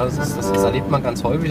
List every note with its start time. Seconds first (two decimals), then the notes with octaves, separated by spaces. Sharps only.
0.16 D3 D4
0.39 G2 G3